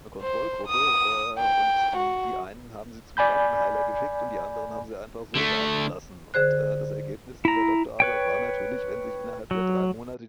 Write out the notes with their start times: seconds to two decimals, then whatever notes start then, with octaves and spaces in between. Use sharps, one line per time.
0.22 C5
0.67 D#6
1.38 G5
1.97 F#4
3.17 D5 G#5 B5 G6
5.35 D3 A3
6.34 D3 G#4 C5 F#6
7.45 E4 A#5
8.00 B4 C#5 G5
9.51 F#3